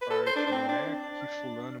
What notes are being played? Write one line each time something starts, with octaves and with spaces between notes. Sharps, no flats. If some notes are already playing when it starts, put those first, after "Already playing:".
B4
A4
C5
D4
D4
C4
D4
D4